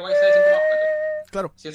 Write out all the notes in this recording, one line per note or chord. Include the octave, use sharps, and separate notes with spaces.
D5
D#5